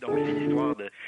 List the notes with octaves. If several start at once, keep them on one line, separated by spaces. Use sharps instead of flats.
G#4
D3 A4
D3
D3